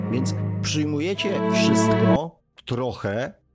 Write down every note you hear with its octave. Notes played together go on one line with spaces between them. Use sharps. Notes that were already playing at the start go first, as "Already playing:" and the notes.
Already playing: G#2 D#3 F#3
A2 F#3 A3 E4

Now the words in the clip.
Więc przyjmujecie wszystko trochę